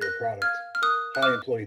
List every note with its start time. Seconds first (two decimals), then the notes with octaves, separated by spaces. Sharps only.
0.01 A#4 F#6 A#6
0.42 F5 F6 G#6
0.75 F6
0.82 A#4 D#6 F#6
1.15 F#6
1.22 D#5 D6 F6